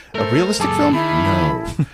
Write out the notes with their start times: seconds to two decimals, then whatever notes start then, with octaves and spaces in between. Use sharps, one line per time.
0.15 A3 A4 A#4 C5
0.60 F#2 A#2 G#4 A4 A5 D6
0.93 D#3 E4 B5